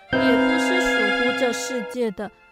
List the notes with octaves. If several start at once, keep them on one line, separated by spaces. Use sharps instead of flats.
C4 D#4 B4 E5 F5 G#5 G6